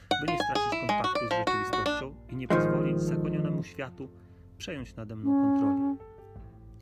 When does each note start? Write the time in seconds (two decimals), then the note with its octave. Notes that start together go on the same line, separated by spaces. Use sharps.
0.11 F#5
0.28 F4
0.40 G#5
0.55 G#4
0.72 E4
0.89 G#3
1.04 F#4
1.15 D5
1.31 F3
1.47 F#4
1.73 F#4
1.86 D4
2.50 D#3 F3 G#3
5.23 C#4